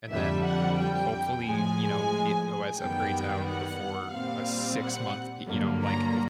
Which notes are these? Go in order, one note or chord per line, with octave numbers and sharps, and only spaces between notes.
F2 D3 G3 E5
F#5
G5
A2 F3 G#3 G#5
F#2 D#3 G3 B3 G5
F#5
A#2 G3 C4 F5
F#5
G2 D3 F#3 A#3
A#5